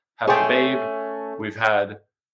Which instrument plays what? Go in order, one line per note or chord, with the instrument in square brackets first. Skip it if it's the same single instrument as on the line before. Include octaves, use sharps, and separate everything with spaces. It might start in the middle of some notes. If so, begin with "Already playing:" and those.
[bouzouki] A3 C#4 [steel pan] G#4 C5 G5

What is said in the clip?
have the babe. We've had